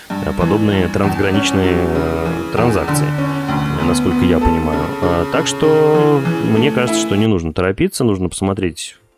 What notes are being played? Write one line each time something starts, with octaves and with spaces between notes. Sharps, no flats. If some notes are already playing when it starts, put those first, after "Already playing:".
G2
E3
G2
E2
C#4
F#3
C#3
E3
E2
D3
C#4
D2
B3
B3
A4
C#3
C#3
C#3
C#3
E3
E3
A3
E4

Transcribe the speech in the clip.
э, подобные трансграничные э, транзакции насколько я понимаю. А, так что мне кажется, что не нужно торопиться, нужно посмотреть,